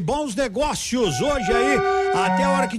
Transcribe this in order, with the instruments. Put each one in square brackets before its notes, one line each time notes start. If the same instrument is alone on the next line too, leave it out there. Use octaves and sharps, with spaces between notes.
[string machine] F#5
[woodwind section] G4
F#3 A#5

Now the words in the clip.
bons negócios hoje aí, até a hora que